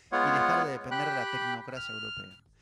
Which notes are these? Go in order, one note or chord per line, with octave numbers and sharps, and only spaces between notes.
G#3 B3 F4 C#5 F#5
G4 G5 B5 F#6
F6